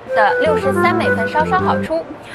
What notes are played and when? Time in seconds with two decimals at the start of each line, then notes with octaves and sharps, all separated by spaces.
0.08 C5
0.27 B4
0.46 F2 A4
0.61 G2 G4
0.74 F4
0.83 A2
0.89 E4
1.03 G2 B4
1.17 B4
1.31 B4
1.40 F2 A4
1.59 G2 G4
1.70 C5